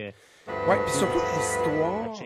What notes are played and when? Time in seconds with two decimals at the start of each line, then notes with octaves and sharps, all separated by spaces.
0.47 D2 G2 F3 A3 B3 B4